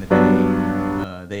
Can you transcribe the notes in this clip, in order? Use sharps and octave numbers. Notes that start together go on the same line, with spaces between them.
G2 F#3 B3 D4